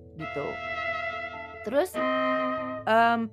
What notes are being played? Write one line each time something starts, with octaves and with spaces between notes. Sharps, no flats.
E5 F5
C4 D#5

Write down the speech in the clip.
gitu Terus um,